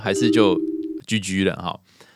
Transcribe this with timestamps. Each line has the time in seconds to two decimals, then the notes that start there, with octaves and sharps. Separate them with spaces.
0.06 G4
0.16 D#4
0.26 E4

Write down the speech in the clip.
还是就居居了哈？